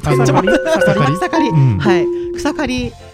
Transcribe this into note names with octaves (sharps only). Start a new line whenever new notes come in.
F#4
C5
C5
C#6
E4
F4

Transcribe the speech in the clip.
草刈り草刈り？草刈り、うん、はい。草刈り